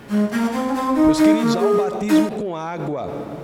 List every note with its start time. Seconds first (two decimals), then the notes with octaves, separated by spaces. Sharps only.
0.10 G#3
0.32 A#3
0.53 C4
0.69 C#4
0.75 C4
0.95 D#4
1.17 D#4
1.39 A#3
1.60 G#4
2.09 D#4